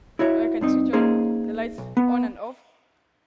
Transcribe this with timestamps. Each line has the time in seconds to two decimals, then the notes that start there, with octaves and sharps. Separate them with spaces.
0.19 E4 F#4 C#5 E5
0.61 G2 C4 D#4
0.93 A#3 C#4 D#4 G#4 C5
1.78 B1
1.97 B3